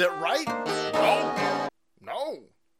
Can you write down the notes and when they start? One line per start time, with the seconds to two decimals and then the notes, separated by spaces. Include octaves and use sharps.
0.07 G4
0.47 A#3 D4 D#4 C5
0.66 D#3 G4 A4 F#5
0.93 D#2 B3 C#4 D#4 A4 B4 D#5
1.36 C#3 G3 G#4 C5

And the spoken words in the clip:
it right? No, no,